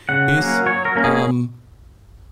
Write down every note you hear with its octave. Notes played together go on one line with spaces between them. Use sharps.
C#3 F#5
F#3 A#3 C#4
F#3 C#5
A#4
A#3 C#4 A#4
G#4